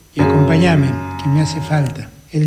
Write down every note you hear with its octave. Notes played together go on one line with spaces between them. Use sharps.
F#2 C#3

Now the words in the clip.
y acompáñame, que me hace falta. El